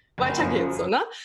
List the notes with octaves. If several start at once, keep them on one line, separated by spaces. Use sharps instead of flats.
F#1
F#2 F3
F#2